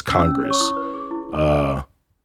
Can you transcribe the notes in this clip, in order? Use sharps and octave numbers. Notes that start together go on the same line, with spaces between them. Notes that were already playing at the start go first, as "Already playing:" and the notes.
C#4 E6
C#4
C#5
C#6
E4 D#6
B4
G#4
E4